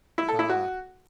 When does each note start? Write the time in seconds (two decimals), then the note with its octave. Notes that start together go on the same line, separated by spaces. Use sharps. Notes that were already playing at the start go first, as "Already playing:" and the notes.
0.18 E4
0.28 A4
0.39 E4
0.49 F#4